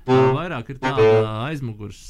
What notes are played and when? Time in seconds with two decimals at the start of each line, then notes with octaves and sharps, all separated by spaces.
0.08 C3
0.83 C3
0.97 A2